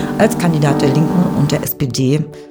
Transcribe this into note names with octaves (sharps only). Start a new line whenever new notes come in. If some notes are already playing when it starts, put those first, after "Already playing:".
Already playing: D#2 D3 G3 B3 D#4
D#2
D3 G3 B3 D#4
D#2